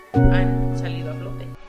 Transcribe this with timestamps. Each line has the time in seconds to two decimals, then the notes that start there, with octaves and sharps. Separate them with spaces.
0.14 B2 C#4 A#4 F#5